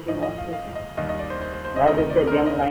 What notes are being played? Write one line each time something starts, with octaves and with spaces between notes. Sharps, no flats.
A2 F3 D#5
D#5
F5
F5
D#5
D#2 D#3 G3 D#5
D#5
D5
C5
C5
C5
C5
D#5
D2 C3 D#3 D#5
D#5
D5
A#4
C5
D#5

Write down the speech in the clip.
que nós fizemos nós recebemos na